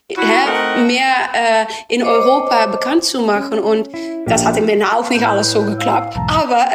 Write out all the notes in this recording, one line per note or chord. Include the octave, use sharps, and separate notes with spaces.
E4 F#4
A3 C4 D#4 A#4 F#5
C5 C#5 D#5 D6
C#4
E4
A#1 A#3 D4 G4
A2 B4 G6
F5 E6
B1 E2 G#2 A5 A#5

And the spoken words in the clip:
hä, mehr äh, in Europa bekannt zu machen und das hat im mir auch nicht alles so geklappt. Aber